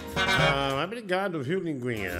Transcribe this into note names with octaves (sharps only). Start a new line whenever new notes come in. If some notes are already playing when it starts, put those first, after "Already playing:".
F#3 A#3
F#3 A#3
D#3 F#3